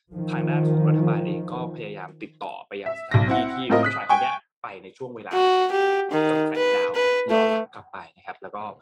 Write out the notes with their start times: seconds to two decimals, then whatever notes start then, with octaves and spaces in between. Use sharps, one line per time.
0.12 D#3 F3
2.86 E5
3.11 B1 A#6
3.28 C4 E4 F#5
3.70 A2 C4 F4 A#4 D#5
3.83 D#6 F#6 B6
4.09 G5 G#5 C#6
5.33 F#4
5.71 G4
6.11 D#3
6.57 B4
6.95 B4
7.30 A3